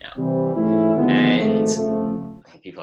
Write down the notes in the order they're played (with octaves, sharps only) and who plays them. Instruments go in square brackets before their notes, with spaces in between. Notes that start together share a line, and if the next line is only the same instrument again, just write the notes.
[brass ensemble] C3 E3 G3 C4
G#2 E3 A3 C#4 E4
D#2 D3 F3 G#3 B3
G#1 G#2 F3 A3
G1 F2 C#3 F3 A3